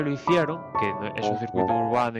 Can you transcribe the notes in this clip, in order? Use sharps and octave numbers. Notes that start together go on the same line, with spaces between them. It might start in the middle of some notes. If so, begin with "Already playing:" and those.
Already playing: C#6 F6
B5 D6
A5 C#6
G#2 F#5
F#2 A5
F5 G#5